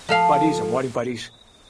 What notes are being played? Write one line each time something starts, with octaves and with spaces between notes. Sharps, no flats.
F3 A4 F5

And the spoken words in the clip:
Paris, eu moro em Paris.